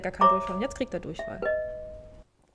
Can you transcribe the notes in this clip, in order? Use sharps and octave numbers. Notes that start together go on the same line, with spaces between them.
C5 C#5 E5 A#5 D6
E5
B4 D#5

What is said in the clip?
gar keinen Durchfall und jetzt kriegt er Durchfall.